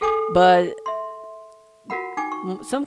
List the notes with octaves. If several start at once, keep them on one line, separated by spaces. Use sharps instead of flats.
G#4 A4 G5 G#5 D6 D#6
E5 C6
F4 F#4 A#4 F#5 B5
D#4 G5 G#5 D6
C#6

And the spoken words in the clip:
But some